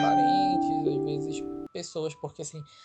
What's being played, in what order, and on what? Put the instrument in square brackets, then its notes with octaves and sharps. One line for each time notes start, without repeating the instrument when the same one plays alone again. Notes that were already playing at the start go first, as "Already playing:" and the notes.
Already playing: [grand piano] D3 [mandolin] G5
[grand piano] C4
E4
G4